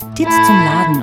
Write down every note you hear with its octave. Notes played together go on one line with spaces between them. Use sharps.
A3 E4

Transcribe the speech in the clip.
Tipps zum Laden